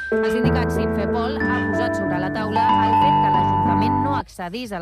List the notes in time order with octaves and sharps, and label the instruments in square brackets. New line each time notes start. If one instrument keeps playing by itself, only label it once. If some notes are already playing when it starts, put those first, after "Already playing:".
Already playing: [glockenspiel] G6
[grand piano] A3
E2
A3
A3
[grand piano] G2 [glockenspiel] A6
[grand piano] E4
D3
G2
[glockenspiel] A5
[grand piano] G2 [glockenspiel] B5
[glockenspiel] A5
[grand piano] G1 [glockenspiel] B5
[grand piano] G2 [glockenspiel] B5
[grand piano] G2